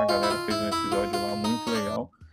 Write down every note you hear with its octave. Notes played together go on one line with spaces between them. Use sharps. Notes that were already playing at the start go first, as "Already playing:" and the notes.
Already playing: D#5 G#5 C#6
F4
E4
F4
E4
E4
F4
F4
D#4
C#4
D4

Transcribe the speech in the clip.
A galera fez um episódio lá muito legal